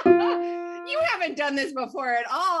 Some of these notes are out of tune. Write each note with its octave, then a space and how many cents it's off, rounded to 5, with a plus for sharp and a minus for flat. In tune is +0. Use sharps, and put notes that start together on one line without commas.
F4 -15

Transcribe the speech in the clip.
haven't done this before at all.